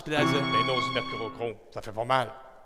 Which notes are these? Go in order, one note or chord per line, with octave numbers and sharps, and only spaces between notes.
C3 E3 C#6